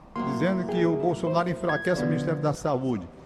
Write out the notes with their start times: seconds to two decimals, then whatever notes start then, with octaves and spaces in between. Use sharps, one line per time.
0.16 A2 F#3 A#3 C6
0.69 G#4 G5
0.99 E4
1.27 C5
1.69 G#6
1.93 B2 D3 F3